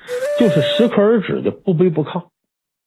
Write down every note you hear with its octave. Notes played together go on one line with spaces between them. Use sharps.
B4
C5
D5